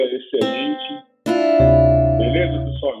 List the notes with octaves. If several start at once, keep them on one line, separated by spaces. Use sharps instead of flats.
C4
D4 E4 F4
D2 C3 C#5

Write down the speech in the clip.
é excelente. Beleza, pessoal?